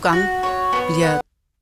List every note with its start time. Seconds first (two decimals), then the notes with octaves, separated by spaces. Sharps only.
0.13 F#4
0.43 C#5
0.73 B3
1.03 F#5